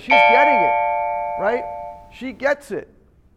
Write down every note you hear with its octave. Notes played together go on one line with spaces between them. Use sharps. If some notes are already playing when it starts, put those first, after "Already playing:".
D5 F5 A5 C#7 D7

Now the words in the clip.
She's getting it, right? She gets it.